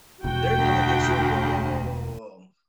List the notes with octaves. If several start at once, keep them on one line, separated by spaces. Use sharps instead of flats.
E1 F#4 G5
D2